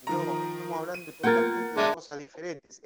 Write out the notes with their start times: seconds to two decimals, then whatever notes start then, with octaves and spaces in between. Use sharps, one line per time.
0.07 D#3 F3 A#5
0.94 D#7
1.23 A#3 F4 A#4 F#5 G5 G#6 A6
1.77 G#3 D4 E5